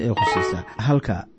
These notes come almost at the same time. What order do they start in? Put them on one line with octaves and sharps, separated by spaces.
A#5 D#5 A4 G#5 F#4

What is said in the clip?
ee khusaysa halka